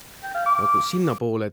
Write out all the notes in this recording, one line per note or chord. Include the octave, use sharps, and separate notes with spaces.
G5
F5
D6